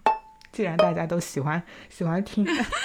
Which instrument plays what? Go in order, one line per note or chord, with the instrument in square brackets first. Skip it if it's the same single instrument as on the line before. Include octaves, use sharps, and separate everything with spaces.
[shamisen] A5
D#5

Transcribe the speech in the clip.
既然大家都喜欢喜欢听，